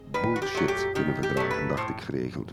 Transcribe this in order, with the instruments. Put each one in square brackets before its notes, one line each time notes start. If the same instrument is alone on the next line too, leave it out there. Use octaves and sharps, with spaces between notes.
[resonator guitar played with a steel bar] D#3 B4
F#4
G4
F#3 A3
G4
D#3 G4
G4
F#3 A3
B4
A2 C5